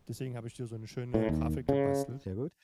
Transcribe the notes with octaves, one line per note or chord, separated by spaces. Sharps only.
A2
D#2
C#3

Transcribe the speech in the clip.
Deswegen habe ich dir so eine schöne Grafik gebastelt. Sehr gut.